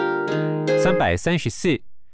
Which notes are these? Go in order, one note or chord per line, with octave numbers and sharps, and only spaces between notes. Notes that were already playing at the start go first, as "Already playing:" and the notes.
Already playing: D3 G3 A#3 D4 F4 G4 A#4
D#3 G#3
G#4 C5